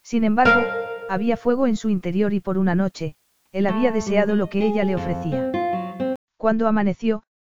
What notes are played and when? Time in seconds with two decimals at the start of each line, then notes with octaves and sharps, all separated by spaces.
0.45 A#4 F5
3.68 A3
4.06 G3
4.29 D#5
4.60 G#4
4.97 F2
5.32 C4
5.54 F4
5.73 F#3
6.00 C4